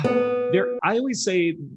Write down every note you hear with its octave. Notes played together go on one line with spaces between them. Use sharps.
B3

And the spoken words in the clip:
there, I always say